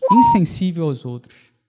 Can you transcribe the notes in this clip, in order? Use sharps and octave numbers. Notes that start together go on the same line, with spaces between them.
C5
B5
A#5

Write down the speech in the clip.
Insensível aos outros.